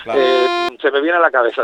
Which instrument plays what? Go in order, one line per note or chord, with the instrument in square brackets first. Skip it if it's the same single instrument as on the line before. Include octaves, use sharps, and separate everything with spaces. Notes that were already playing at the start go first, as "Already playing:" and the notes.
[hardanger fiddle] F4